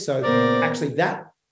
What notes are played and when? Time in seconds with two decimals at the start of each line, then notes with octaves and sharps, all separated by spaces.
0.23 A#2 C#3 B3 A#4 C5 D5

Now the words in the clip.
So actually, that